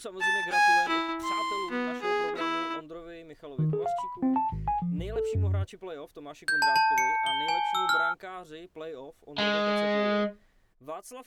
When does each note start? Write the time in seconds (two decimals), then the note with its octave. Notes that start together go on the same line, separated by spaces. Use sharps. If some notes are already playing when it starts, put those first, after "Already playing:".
0.20 A5
0.51 G#5
0.88 E4
1.23 C6
1.71 B3
2.01 G#4
2.35 E4
3.59 D#3
3.73 G#4
3.86 F5
3.98 B5
4.23 C4
4.36 A5
4.52 G#1
4.68 G#5
4.82 F3
4.98 A1
5.16 A4
5.35 F#2
6.48 G6
6.62 A5
6.76 A5
6.98 C#7
7.26 G7
7.48 G#5
7.75 E6
7.89 F6
9.38 G#3